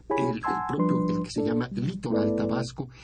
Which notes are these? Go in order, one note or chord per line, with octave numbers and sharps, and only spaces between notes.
E4 G4 G#4 C#5 G#5 B5
F#5 G#5 A5 C6 E6 G#6
F3 G3 D4 B4 C6
D4 A4 D5
G3
A3 B3 E4 A4 B4 D5